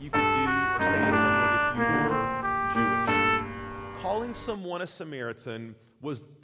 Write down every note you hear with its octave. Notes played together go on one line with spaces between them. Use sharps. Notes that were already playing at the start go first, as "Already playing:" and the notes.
G2 A4
F#4
F#2 D#4
G2
A2
G2
A2 D4
A#2 A#3
D#3
D3
A#2 C4
G4
A#2 G4
G2 A4